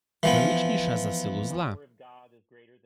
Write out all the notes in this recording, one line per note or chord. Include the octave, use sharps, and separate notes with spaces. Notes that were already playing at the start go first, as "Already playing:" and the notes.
E3 F3 B3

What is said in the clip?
величніша за силу зла.